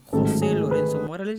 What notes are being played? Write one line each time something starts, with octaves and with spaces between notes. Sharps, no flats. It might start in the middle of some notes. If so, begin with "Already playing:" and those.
A1 G#2 D#3 F#3 A3 A4
G#4
B4